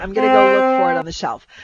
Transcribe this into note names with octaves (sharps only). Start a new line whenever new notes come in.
C4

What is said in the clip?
I'm gonna go Yeah. look for it on the shelf.